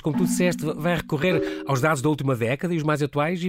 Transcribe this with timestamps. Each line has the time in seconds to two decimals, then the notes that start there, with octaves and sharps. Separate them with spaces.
0.14 F#3 A#3 B3
1.30 D#4 F#4 G4 C#5